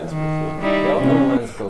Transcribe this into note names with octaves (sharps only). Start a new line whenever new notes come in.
D#3
G3 D#4 E4
C3 C#4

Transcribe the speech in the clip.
Jelgava, Ventspils.